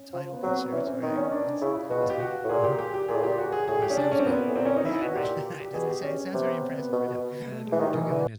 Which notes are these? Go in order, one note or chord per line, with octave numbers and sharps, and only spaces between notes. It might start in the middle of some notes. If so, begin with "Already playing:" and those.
Already playing: C#4
F3
B3
F#3 C4
B3
E3 C#4
C4
D#3 B3
C#4
D4
C#3 E4
F4
B2 F#4
F4
G4
F#4
A2
A#2 G#4
G4
G4
G4
A#2 G#4
A2
A#2 G4
F#4
G#4
A2 G#4
G4
C#4
D4
C#4
C4
A#2 B3
A2
A#2 C4
C#4
D#4
E4
B2 F#4
A#2 G4
G4
B2 G#4
G4
C#4
C3 B3
C4
B3
B2
B2
A3
G#3
E3
D#3 G3
E3
D3 E3